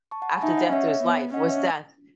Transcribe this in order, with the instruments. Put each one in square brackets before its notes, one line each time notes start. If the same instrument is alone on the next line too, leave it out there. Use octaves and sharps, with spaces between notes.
[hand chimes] A5 C#6
F#5 A5
G#5 B5
[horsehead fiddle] D#4 [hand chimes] E5 G#5
[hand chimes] D#5 F#5
[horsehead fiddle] C#4 [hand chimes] C#5 E5
[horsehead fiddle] B3
[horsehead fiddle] C#4 [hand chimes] D#5 F#5
[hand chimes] C#5 E5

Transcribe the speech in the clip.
After death, there's life. What's death?